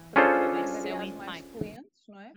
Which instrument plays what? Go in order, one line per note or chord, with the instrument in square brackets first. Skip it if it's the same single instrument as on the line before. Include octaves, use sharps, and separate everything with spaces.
[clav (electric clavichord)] C#4 D4 F4 G#4 A4 C5